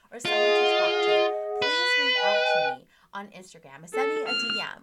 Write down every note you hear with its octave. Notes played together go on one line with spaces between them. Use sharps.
F4 G#4 D#5 F#5
B4
D#5 G5 G#5
A4
F6